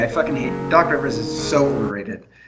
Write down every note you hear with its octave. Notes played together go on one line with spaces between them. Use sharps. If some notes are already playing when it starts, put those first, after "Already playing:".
A#3
C#3
F#3
C#3
A#3
A#3
D#3
A#3
C#2
C#3
C#3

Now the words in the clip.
I fucking hate Doc Rivers is so overrated.